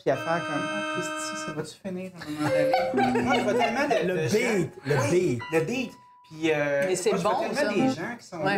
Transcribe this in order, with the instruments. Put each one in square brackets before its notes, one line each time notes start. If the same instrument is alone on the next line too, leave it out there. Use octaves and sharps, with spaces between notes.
[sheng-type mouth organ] D#4 D#6 E6 G6
[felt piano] C5
B2
G#5
[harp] B5 F6 B6
[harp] A3 [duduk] C4